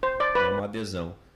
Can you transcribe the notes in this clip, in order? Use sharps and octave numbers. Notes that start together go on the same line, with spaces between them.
C5
D5
B4